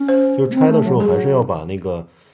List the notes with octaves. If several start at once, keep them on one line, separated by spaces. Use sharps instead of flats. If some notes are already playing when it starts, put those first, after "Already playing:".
Already playing: C#4
C5
A3
C4
A3
F#3
G#3 G#4
F#3